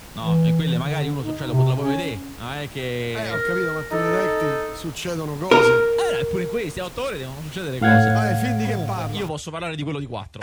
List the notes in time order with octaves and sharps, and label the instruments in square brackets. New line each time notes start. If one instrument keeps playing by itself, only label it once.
[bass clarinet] E3
E3
D3
D#4
C3
C#4
[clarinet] A#4
[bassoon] D#4 [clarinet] A4
[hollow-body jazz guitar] A#4
[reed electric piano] A2 F5 F#5 G#6